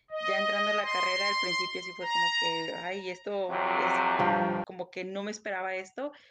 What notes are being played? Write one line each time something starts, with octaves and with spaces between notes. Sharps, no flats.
D#5
C6
A#5
F2 C3 F#3
G2 F3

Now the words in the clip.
Ya entrando a la carrera, al principio sí fue como que, ay, esto es como que no me esperaba esto,